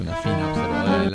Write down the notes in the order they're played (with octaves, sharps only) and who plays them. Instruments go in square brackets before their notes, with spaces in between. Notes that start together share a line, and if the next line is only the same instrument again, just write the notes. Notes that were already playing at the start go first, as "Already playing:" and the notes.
[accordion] E4
[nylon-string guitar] D#3 [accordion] E4
[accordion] D#4
[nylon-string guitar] A#3 [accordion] D#4
[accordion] D4
[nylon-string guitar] G3 [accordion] C#4